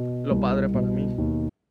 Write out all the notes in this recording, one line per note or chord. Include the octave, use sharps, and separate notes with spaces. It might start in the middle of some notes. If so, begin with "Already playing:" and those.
Already playing: B2
C2
B2
D#2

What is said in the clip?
lo padre para mí.